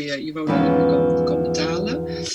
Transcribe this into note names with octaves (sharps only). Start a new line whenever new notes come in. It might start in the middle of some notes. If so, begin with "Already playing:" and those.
E2 G#2 E3 F3 B3 C#4